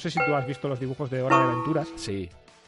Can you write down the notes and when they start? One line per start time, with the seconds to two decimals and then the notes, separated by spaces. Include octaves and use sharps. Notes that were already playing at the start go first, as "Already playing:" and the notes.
0.17 B4 G5
1.30 E4 B4 A5 C#6 D#6